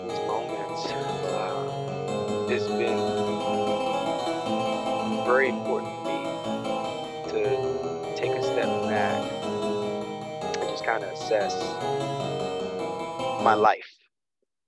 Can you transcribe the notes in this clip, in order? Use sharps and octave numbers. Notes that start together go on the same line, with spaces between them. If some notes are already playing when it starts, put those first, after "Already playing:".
Already playing: F#2
D#3 G#4
D#3
E3
E3
C#3 A4
G#4
F#2 A4
C#5
F#2 C5
C#3
C#3
F#2
G#2 C5
G#2 C5
G#2 A4
G#2 F#4
G#2 E4
F#4
G#2 D#4
E4
E3
C4
G#2
C4
E3 C4
C4
E3
C#4
E3 D#4
F#4
E3 E4
A2 C4
C4
E3
D#4
E3 C4
A3
A2
C4
E3
A2
E3
E3
E3 C#4
E3 D#4
A2 C#4
E3 C4
D#3 D#4
D#3
E2
C3
E2
E2
D#3
C3
D#3 C#4
G#2 C4
G#2 A3
C4
D#3
C#4
D#3 D#4
G#2 E4
G#2 E4
D#3
D#3
D#3
F#2 G#4
D#3 C5
D#3
D#3
D#3 F#4
F#2 F#4
E3 F#4
C#3 G#4
C#3 E4
F#2 D#4
F#2 D#4
F#2
E3
E3
E3 C4
G#2 D#4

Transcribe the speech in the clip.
these moments uh, it's been very important for me to take a step back and just kind of assess my life